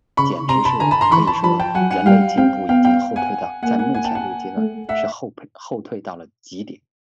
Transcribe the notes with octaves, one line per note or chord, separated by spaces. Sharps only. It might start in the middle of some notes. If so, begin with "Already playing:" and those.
C#3 B5 C#6
C3 A#5 C6
A5 B5
D3 G#5 A#5
A5 B5
A#5 C6
E3 B5 C#6
A5 B5
F3 A5 B5
G5 A5
F#3 F#5 G#5
F#5 G#5
G3 F5 G5
C4 F5 G5
B3 F5 G5
F5 G5
F#5 G#5
A#3 F#5 G#5
F#5 G#5
F#5 G#5
G5 A5
F#5 G#5
A3
E5 F#5